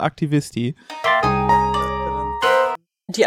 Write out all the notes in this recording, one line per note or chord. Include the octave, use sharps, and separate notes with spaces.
D#4
A#3 E5 G5 C6 A6
C2 D#4 G#4 G#5 D#6
C#5 A#5
D5
B3 A#4 C5 E5 C6 F#6